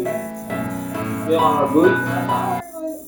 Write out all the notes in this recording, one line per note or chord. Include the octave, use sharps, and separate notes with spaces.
F#3
E3 A3 E5
F#2 B2 E5
A2 E4
F#2 B5
F#2 B2 B4
F#2 B2
F#2 B5